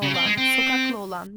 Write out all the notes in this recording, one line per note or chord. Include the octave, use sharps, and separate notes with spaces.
C#3
C4
G#3
C4